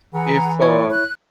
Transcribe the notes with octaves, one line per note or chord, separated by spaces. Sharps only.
E3 G#4 F#5 A#5
E4 C#5 D5
F#6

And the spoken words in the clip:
if uh,